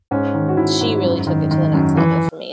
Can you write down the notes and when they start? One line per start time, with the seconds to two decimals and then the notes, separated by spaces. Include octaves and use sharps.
0.11 G#2 C#4
0.35 D#3
0.48 F#4
0.57 D#3 E4
0.81 G#2
1.04 F#2
1.27 D#3
1.51 D#3
1.74 F#2
1.97 E3